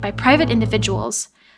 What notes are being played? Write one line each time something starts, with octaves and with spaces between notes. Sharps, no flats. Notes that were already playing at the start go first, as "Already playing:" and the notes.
Already playing: A#1 A2
B3 C#4